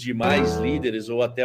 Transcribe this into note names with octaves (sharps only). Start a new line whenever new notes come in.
F#3
D3
E2